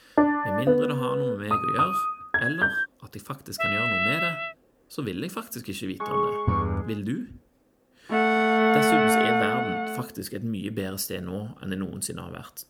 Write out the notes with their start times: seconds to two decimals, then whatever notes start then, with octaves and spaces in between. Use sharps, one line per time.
0.17 D4
0.67 B3
1.51 D#6
1.79 D#6
2.34 G#6
2.62 G6
3.58 E5
6.00 G#3 C#6
6.47 E2 G2
8.10 A3 F#5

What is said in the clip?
Med mindre det har noe med meg å gjøre, eller at jeg faktisk kan gjøre noe med det, så vil jeg faktisk ikke vite om det. Vil du? Dessuten så er verden faktisk et mye bedre sted nå enn det noensinne har vært.